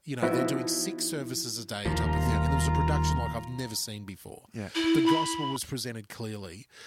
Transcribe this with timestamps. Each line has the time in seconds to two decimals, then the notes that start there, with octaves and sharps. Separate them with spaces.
0.22 F3 B3 D#4 E4 F#4
1.85 D#1 D#2 F3 F4 A#5
4.75 E4
5.06 B5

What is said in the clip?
You know, they're doing six services a day type of thing. Yeah. And there was a production like I've never seen before. Yeah. The gospel was presented clearly.